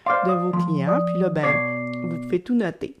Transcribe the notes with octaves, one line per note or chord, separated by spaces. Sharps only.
C5 D5 F5 C6 D6 F6
D#6
F3 C6
D5 D#6
B2 C#5 D5 D6 C7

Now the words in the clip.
de vos clients. Puis là, ben, vous pouvez tout noter.